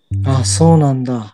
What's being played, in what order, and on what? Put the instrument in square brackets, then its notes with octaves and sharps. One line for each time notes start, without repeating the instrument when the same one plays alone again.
[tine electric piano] G2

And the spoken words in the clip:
あ、そうなんだ。